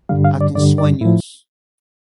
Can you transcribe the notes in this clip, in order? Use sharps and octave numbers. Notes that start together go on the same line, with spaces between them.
G2 D3 G3 F5
F5
D5
G2 D3 G3 D5
D5
A2 F3 E4